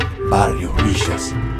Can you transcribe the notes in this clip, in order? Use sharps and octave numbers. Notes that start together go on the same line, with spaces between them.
G4